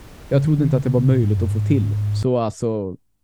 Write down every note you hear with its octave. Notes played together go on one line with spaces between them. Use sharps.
C#3
D#3
D#3
C#3
C#3
C#3
A#2
G#2
F#2
G#2